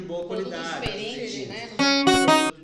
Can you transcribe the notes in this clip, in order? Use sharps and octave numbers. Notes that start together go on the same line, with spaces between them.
C#4
F#4
D#4